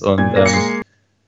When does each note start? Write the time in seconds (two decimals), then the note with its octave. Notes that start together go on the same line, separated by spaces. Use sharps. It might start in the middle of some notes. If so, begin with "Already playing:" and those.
0.18 A#2 G#6
0.36 A#3 A#6
0.46 C#7
0.54 G#3 C7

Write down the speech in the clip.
Und ähm,